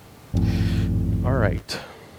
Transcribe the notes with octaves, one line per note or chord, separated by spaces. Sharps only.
G#1 F2 A2